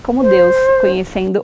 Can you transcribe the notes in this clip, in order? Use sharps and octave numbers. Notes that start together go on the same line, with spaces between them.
C5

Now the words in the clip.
como Deus, conhecendo